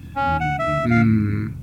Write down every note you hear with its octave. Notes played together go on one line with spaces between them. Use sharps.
C#4
F#5
E5
F5